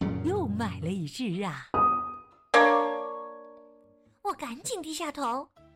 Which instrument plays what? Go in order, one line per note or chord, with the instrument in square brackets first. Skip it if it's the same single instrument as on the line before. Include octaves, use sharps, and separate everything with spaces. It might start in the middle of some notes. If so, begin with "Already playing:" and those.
[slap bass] F#2 A#2 C#3
[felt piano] D#6
[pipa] A#3 D4 C#5